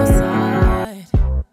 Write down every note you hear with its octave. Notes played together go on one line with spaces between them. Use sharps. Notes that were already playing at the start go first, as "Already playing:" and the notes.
Already playing: A2 C#4
F#3
A2
F#3